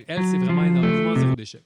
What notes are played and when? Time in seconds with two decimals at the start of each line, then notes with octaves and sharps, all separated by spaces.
0.17 F#3
0.49 F3
0.83 A3
1.16 C3